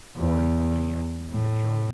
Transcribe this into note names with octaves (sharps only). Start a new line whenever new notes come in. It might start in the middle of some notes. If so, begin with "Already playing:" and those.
E2
A2